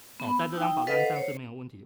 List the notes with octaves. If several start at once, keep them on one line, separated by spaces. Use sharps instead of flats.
B3 B5
E6
D#4 G5
A4 B4 D#5 F5 F#5
C5
C5 C#5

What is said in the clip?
哦，在这张保单上是没有问题。